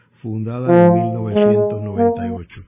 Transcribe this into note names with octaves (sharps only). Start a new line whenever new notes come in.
F3
G#3
A#3